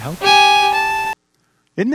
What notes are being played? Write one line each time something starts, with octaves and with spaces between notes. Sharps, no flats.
G4 G#5
A5